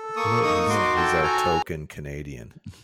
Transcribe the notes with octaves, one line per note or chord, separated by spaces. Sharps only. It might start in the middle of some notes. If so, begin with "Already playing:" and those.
Already playing: A4
A#3 C#6 D#6
D#4 C#6 D#6
C#6
F#4 C6 D6
A4 G5 A5
F#4 G#5 A#5